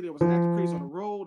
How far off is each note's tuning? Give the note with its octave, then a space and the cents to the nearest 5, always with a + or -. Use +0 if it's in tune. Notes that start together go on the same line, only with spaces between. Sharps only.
F3 -30